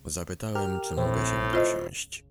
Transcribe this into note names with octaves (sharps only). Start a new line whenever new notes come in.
G4 A#4 F6
A#1 A2 C4
F4 C5 D#5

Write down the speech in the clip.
Zapytałem, czy mogę się dosiąść.